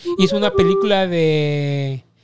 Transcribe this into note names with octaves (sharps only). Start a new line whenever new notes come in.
F4
G4
C#5
B4
G4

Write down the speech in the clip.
hizo una película de.